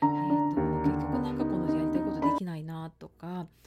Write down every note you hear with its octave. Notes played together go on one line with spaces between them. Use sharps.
D3 A#5
D4
D#2
D3
B3
D#4
D#4
D#4
D4 B5